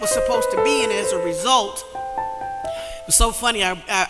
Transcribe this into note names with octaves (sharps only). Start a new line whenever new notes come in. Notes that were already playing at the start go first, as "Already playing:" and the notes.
Already playing: D#5
C5
B4
A4
B4
C5
G5
A5
G5
E5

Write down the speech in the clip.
was supposed to be. And as a result, it was so funny, I, I,